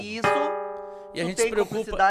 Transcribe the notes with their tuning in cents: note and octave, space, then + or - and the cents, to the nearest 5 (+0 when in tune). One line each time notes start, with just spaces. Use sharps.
G3 +0 G#4 +0 D#5 -35